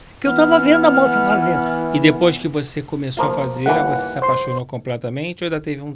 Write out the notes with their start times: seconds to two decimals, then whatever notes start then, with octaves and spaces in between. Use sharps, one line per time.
0.25 E3 B3 F6
3.17 F3 A#3 F4
3.66 G1 D#2 E3 F#5
4.22 C5 C6